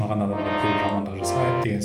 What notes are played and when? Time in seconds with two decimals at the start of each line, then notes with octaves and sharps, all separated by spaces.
0.30 D3 F3 A3 D#4
1.17 C3 G3 A#3 F4